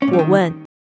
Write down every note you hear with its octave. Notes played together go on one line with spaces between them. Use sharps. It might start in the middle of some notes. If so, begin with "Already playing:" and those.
C#4
A#2
G3
D#3